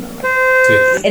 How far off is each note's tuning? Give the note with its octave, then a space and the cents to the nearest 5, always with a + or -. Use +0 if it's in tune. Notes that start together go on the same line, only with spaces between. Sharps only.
C5 -20